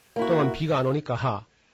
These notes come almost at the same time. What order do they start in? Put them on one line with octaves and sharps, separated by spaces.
A#3 E4 F#4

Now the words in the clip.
동안 비가 안 오니까